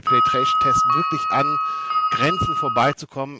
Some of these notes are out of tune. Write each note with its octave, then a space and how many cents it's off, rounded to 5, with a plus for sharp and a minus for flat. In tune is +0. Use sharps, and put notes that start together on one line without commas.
D#6 +35
C#6 +15
D#6 +20